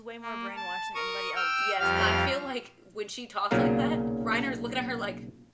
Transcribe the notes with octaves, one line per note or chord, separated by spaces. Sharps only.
A#3
A5
A#4 C#6 D#6
G5 E6 F6
F2 G3 G4 F5 F6
B1 A#2 C#3 F#3 A#3 F5